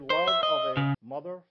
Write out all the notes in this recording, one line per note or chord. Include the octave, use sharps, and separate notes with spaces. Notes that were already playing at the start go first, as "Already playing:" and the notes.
C5
E5
D#5
C#3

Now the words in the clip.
love of a mother